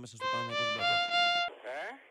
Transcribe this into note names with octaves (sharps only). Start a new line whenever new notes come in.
C5
D5
F5
F5